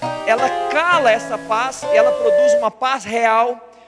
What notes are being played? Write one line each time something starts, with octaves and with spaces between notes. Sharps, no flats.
D#4 F4 G4
F4 G4 G#4 C5
E3 C#4
D4 C5